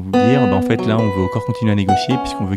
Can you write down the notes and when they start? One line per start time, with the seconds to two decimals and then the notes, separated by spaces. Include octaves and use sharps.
0.13 B3
0.79 F#3
0.98 B4
1.88 F#5
2.10 C#4